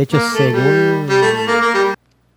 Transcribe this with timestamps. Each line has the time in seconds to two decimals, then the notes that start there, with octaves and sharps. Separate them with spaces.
0.12 A#3
0.32 A3
0.51 G3
1.09 G3
1.22 A3
1.35 A3
1.47 A#3
1.61 A#3
1.74 G3